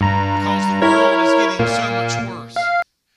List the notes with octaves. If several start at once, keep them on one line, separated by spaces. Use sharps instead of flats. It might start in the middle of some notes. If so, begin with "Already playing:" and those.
G2 A#5
E4 A#4 C#5
A#2 A#3
F5